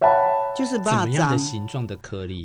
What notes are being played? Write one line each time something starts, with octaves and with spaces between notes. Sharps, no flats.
C#5 E5 F#5 G5 A5 B5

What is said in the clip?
就是怎么样的形状的颗粒？